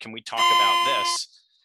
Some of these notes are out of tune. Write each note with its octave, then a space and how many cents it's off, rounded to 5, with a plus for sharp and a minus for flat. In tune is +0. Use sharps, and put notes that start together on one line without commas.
F4 +0 C6 -30